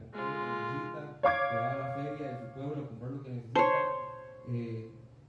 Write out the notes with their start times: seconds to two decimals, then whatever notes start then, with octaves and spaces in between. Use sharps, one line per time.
0.13 G#3 F4
1.23 C#5 F5 D6 G#6
3.56 C5 C#5 A5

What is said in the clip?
comprar lo que necesita, que va a la feria de su pueblo a comprar lo que necesita. Eh,